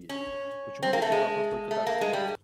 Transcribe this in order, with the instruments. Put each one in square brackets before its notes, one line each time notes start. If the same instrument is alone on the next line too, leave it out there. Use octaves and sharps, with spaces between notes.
[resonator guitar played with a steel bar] C#4
C4
A#3
A3
G#3
A3
A#3
G#3
G3